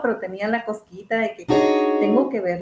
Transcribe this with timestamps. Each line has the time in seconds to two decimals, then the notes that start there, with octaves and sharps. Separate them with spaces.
1.48 D4 D#4 F#4 G#4 C#5 D#5